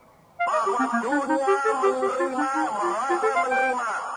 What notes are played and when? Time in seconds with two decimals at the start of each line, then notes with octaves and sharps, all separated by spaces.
0.40 F5
0.53 D#5
0.66 G4
0.79 C4
0.93 A#3
1.11 D4
1.29 D#4
1.48 G4
1.65 A4
1.83 G4
2.02 G4
2.20 F4
2.38 D4
2.55 D#4
2.82 F4
3.10 F4
3.23 A4
3.36 F5
3.50 G5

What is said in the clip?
Bahwa dunia menerima, merasa menerima